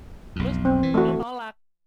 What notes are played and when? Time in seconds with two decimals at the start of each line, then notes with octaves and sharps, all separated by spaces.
0.36 B1 F2
0.65 C4
0.83 E3
0.94 A3 F#4